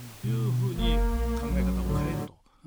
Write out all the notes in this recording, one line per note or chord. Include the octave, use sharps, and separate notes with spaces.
B2
F#1 A#3
A#1
A#1 F#2
A2 D3 F#3